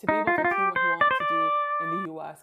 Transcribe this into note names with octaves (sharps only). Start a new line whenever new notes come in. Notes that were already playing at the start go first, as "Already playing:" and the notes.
D#4
F4
D#4
F4
G4
C5
D5
C5
D5